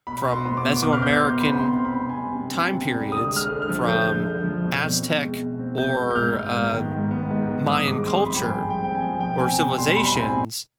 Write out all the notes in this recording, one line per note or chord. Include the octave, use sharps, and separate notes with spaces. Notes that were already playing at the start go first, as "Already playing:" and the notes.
B2 B5
B2
C6
B3
D6
B3
B2 D6
F6
B2 G6
B3 C6
B3 B5
C3 C6
C4
B5
C3
G#5
G3
C3
C4
C3
G3
D3 D#6
G#3
F6
D3
F6
F3
D3 G6
G#3
D3
F3
B2
C4
B2
G#3
B2
C4
B2 G6
G#3
G6
G#2 F6
B3
G#2
D#3
G#2
B3
G#2
D#3
G2 D#6
G#3 D6
C4 C6
F3 B5
G5
G2 G#5
G#3
G5
C4 G5
G#5
F3
B2 G5
C4 G#5
B2
G3 C6
B2 B5
C4 G#5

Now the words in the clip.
from Mesoamerican time periods, from Aztec or uh, Mayan culture or civilizations,